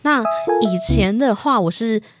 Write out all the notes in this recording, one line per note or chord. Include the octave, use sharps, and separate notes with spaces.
E5 G#5 D#6 E6
F4 A4 A#4 G#5
E5
C#2 C#3 B3 E4